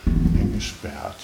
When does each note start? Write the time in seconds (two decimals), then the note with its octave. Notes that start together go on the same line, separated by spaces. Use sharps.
0.07 A3
0.16 B3
0.25 D4
0.35 F4